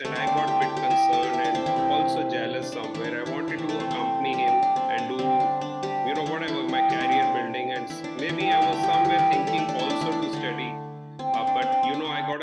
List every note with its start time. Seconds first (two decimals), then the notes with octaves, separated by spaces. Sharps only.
0.05 D3 G3 A3 A4
0.15 C4 C5
0.27 D4 D5
0.37 E4 E5
0.47 G4 G5
0.62 G4 G5
0.77 G4 G5
0.90 E4 E5
1.13 A4 A5
1.23 G4 G5
1.33 E4 E5
1.44 D4 D5
1.55 C4 C5
1.66 E3 E4
1.76 C3 A3
2.62 D4
2.72 D4
2.84 D4
2.94 E3 E4
3.04 D4
3.26 E3 E4
3.48 C3 E3 A3 D4
3.58 E3 E4
3.69 A3 A4
3.80 C4 C5
3.91 C4 C5
4.33 G3 G4
4.48 D4
4.63 D4
4.76 C4
4.98 D4
5.19 D3 G3 C4
5.40 D4
5.61 D4
5.83 G3 G4
6.15 D4
6.26 E3 E4
6.48 E3 E4
6.69 G3 G4
6.90 C3 G3 A3 G4
7.01 C4 C5
7.11 D4 D5
7.22 D4
7.76 D4
7.90 E3 E4
8.04 D4
8.19 D4
8.29 E3 E4
8.40 G3 G4
8.51 A3 A4
8.61 D3 G3 E4 E5
8.73 G4 G5
8.83 G4 G5
8.93 E3 E4
9.05 G3 G4
9.19 E3 E4
9.33 G3 G4
9.47 A3 A4
9.58 A3 A4
9.69 D4 D5
9.79 E4 E5
9.90 D4 D5
10.01 E3 E4
10.12 D4
10.22 D4
10.33 D3 A3 D4
11.19 C4
11.34 C4
11.47 D4
11.62 C4
11.72 D4
11.83 C4
11.94 D4
12.05 D3 A3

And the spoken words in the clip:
and i got bit concerned and also jealous somewhere. I wanted to accompany him and do you know whatever my career building and maybe i was somewhere thinking also to study. Uh, but you know i got